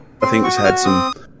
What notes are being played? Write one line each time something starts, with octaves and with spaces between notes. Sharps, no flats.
C4 C6
F#4 C#6
D#6
F#4 F6
C4 D#6